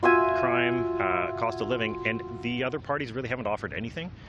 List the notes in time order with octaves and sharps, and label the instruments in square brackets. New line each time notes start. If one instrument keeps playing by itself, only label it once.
[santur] F4 F#4 E5 G#5